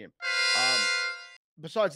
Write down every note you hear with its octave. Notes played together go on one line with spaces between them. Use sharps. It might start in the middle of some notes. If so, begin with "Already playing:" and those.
B4 C5 F5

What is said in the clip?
him. Um, besides